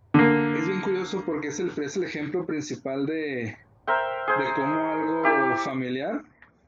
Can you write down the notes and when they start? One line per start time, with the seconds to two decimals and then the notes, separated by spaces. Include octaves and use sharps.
0.14 D3 A#3
3.87 A#4 C5 E5 G5
4.28 G#4 C5
5.23 E4 G4 A5 D6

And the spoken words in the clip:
es bien curioso porque es el, es el ejemplo principal de, de cómo algo familiar